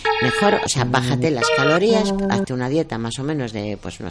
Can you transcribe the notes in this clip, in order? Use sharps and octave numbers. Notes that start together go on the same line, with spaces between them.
A4 G#5 A#5
B2
A#4 D#5 F6
G3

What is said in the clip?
mejor, o sea, bájate las calorías, hazte una dieta más o menos de, pues no